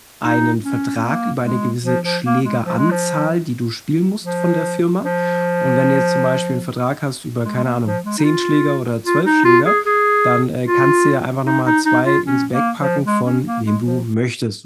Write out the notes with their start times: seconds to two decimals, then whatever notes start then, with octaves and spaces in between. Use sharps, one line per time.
0.24 D#4
0.63 C#4
0.96 C#4
1.04 A#3
1.44 G#3
1.85 F3
2.04 F3
2.25 A#3
2.44 G#3
2.65 F3
2.77 G#3
2.91 F3
4.24 F3
5.04 F3
7.45 G#3
7.56 G#3
7.64 A#3
7.84 F3
8.05 G#3
8.18 D#4
8.24 F4
9.05 F4
9.26 D#4
9.45 F4
9.65 G#4
9.86 G#4
10.66 F4
11.45 D#4
11.66 D#4
11.85 D#4
12.05 F4
12.26 C#4
12.52 A#3
12.79 F3
13.05 G#3
13.25 C#4
13.46 A#3
13.65 G#3
13.85 F3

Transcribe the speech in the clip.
einen Vertrag über eine gewisse Schlägeranzahl, die du spielen musst von der Firma. Und wenn du jetzt zum Beispiel einen Vertrag hast über, keine Ahnung, zehn Schläger oder zwölf Schläger dann äh, kannst du dir einfach nochmal zwei ins Bag packen, von wem du möchtest.